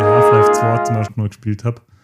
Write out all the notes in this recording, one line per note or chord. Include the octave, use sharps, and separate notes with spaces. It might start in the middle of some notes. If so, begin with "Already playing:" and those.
Already playing: A#3 D#4 G#4
G#3 F4